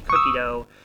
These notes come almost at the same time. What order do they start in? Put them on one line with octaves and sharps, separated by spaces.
C#6 D#6 E6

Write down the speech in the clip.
Cookie dough